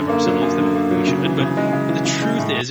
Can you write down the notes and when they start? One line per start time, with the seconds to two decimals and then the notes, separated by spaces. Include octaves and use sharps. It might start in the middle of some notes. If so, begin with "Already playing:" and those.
Already playing: F#2 D3
0.09 A#3
0.26 F#3
0.42 F#2
0.59 D3
0.75 A#3
0.91 F#3
1.07 C#3
1.24 E3
1.40 C#3
1.57 G#3
1.73 C#3
1.89 E3
2.05 C#3
2.22 G#3
2.38 A2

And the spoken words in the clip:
of ourselves than we, we should, but but the truth is,